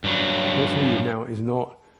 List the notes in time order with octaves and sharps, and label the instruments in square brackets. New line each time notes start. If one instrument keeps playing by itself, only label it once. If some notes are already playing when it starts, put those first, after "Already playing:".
[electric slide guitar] G2 F#3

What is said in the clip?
What's needed now is not